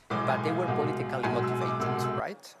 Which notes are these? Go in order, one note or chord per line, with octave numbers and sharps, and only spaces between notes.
B1 A2 E3 G#3 D6
G#5
F5
C2 B2 G#3
B1 B2 G#3 G#5
E6
D6
C2 B2 G#3 E6
E6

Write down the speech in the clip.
but they were politically motivated, right?